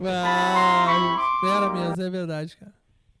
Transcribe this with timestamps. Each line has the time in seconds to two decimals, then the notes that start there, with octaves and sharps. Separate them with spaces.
0.23 C4 E4 G4 A5 B5
0.54 A#5 C6
0.85 B5 C#6
1.16 C6 D6
1.47 G3 A#3 D#4 G4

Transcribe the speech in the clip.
Ah, era mesmo, é verdade, cara.